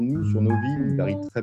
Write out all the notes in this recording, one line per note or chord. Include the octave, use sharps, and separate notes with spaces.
G#2
G#5
C#3
D4